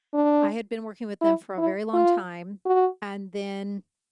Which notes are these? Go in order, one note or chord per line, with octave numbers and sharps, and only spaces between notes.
D4
E4
E4
F4
F#4